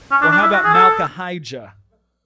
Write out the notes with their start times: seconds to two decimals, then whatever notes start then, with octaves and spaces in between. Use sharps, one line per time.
0.11 C#4
0.22 D4
0.32 D4
0.43 E4
0.53 F#4
0.64 G#4
0.74 A4